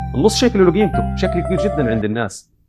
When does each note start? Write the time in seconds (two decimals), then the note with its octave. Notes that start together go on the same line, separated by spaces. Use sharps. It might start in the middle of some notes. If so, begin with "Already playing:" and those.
Already playing: C2 C3 F3 G5
0.81 G5
0.93 C2 C3 G3 F5
1.25 E5
1.45 E5
1.57 D5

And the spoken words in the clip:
النص شيكل له قيمته بشكل كبير جدا عند الناس.